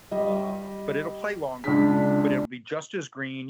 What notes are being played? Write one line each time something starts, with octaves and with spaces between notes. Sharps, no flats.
G3 D#5
C#2 D4 B6